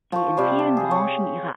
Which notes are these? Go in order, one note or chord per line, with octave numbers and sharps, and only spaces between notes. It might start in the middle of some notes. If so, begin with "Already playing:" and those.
F3 C#6
C3 G3 C5
A5
G4 G#4
C#5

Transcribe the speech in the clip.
die in vielen Branchen ihre